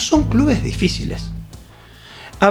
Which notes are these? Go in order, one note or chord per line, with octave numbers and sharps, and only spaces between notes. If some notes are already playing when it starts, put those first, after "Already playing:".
G#1 E2